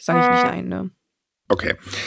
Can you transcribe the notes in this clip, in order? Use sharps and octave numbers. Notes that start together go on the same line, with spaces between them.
B3